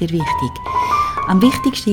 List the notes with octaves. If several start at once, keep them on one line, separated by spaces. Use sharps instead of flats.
A#5
B5
C6
B5
C6
D6
C#6
C6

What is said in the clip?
dir wichtig. Am wichtigsten